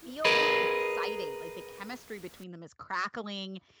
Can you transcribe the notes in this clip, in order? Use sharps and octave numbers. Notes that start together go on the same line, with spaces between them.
G#4 A#4 B4 D#5